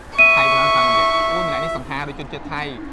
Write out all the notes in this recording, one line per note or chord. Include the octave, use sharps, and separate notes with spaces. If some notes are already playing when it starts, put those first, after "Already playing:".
E5 C#6 D#7